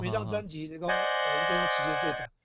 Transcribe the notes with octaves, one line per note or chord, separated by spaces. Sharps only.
C5 D5 D#5 F#5 G#5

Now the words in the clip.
每张专辑那个我们沟通时间最短。